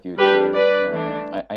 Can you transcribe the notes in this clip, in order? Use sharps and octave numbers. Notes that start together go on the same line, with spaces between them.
G3 D4 G4 B4
B4 D5
E3 A3 D4